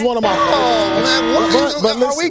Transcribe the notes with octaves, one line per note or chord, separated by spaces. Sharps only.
E4 D5